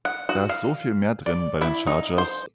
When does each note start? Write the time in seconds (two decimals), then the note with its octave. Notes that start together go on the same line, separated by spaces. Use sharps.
0.05 F#5
0.29 F#4
0.49 F5
1.26 D5
1.61 E4
1.87 D#4
2.18 C5